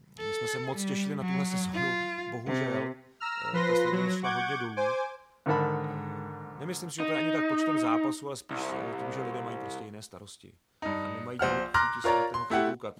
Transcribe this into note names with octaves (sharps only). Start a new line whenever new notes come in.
A4
G3
F#3
F4
C3
A#5 E6 F6
F3 B4 C6 A#6
F#3 A#6
F#5 C#6 D6 G6 G#6
C5 G#5 D6
G#2 D3 D#3 A#4 A5 B5
D#4
C2
G2 D#4
A#1 C5 F#5 F6
A#5 C6 D6 F6 F#6 A#6
F4 A#4 C#5 D5 A#5
C6
A3 E4 G4 F#5